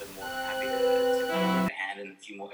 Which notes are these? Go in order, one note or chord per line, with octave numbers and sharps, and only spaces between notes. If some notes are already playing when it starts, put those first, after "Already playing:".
C4 F#6
B4
F#3 E4